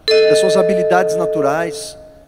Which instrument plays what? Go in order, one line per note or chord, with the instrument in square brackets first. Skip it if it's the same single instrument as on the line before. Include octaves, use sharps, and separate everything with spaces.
[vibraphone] A4 D#5